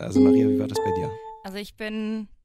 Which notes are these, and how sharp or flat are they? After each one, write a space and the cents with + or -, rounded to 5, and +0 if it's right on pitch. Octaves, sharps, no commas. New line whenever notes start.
C4 -5 G#4 +0
A4 +20 A5 -5